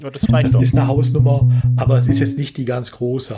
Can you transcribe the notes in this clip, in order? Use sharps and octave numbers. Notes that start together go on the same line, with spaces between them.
A3
B2 A#3
C4
B2
C4
B2 C#4
B2
B2
B2
B2
B2
A2 C#4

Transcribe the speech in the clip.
Ja, das reicht das ist eine Hausnummer, aber es ist jetzt nicht die ganz große,